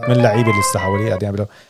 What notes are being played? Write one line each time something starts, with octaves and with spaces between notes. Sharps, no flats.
D5
G#5
E4
C6
C5
B5
C#5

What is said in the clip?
ثمان لعيبة لسه حواليه قاعدين يعملوا.